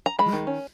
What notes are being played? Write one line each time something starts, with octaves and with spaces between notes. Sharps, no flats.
A#5
G#3 B5
D#3
C#4